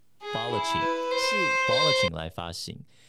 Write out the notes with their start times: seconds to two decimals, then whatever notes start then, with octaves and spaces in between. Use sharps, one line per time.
0.22 G#4
0.52 E4
0.81 B4
1.11 C5
1.69 C5